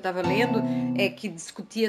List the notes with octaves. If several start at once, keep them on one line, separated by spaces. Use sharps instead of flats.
C3 E3 B3 F#5 A5 A#5